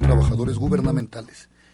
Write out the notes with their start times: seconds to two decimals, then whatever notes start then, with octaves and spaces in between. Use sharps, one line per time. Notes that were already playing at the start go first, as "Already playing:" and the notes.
0.01 C#2
0.27 A#2
0.45 G#1
0.66 F#3
0.84 D#3